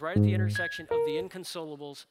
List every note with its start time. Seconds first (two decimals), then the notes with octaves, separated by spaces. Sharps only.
0.16 G#2
0.55 G#6
0.91 A#4